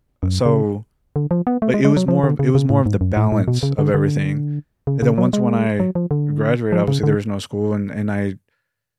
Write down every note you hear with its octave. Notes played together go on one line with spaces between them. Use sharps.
F#2
C#3
D3
F3
B3
A3
G#3
G#3
F#3
F3
D3
C#3
C#3
A2
G#2
F#2
A2
A2
B2
C#3
D3
D3
C#3
C#3
F#3
G#3
F#3
F3
D3
F3
C#3
D3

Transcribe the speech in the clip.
Uh, so, but it was more of it was more of the balance of everything. And then once when I graduated, obviously there was no school, and and I.